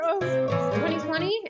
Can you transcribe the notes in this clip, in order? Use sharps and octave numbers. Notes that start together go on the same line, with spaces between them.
C3 C4 E4
E3 B3 C#5
G3 G#3 A#3
C#4 D#4
D#4
D#3 E5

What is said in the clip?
of 2020.